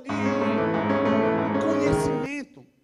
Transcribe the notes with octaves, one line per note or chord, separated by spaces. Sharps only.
G#2
C#4
A3
E3
G#2
C#4
A3
E3
G#2
C#4
G#3
D#3